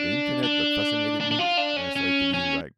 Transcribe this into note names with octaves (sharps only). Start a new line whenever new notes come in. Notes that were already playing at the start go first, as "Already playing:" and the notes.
Already playing: D4
D4
D4
D4
F4
D4
C#4
C#4
C#4